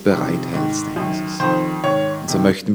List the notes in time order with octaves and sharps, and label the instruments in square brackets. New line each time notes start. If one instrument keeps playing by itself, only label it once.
[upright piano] F2 C3 D#3
G#2 D#3
F#2 D#3
F2 D#3 C5
G#2 D#3 C#5
C3 D#3